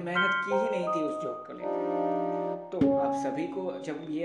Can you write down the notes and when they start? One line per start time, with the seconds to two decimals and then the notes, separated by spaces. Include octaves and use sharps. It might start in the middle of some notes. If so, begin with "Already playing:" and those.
0.15 C6 F6 G6 B6 C#7 G7
0.50 C5 G5 A#5
0.83 D#5 D#6
1.59 F3 G3 D4 D#4
2.81 C#4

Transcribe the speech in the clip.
मेहनत की ही नहीं थी उस जॉब को लेकर। तो आप सभी को जब ये